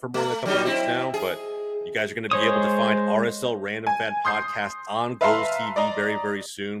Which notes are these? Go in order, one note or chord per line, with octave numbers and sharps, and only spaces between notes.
A3
F#3 G3 D#4
C4 E4
G#4
G#3 C5 C#5 D#6
G#5
C6 D#6 G6 C7
B4 E5 F5 A5 A#5 C6
D5 D#5 A#5